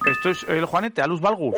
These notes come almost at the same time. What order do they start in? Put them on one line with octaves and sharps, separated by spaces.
D#6 A6 E7